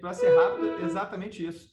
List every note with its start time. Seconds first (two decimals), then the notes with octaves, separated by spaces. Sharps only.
0.18 B4
0.58 E4